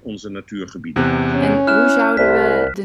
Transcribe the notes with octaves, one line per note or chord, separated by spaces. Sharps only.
E2 C3 F#6
C#4
E4 F6 F#6 E7
C2 B6